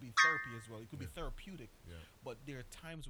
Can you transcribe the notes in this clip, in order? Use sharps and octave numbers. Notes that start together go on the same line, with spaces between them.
C#6 D#6 G6 A6 A#6 C7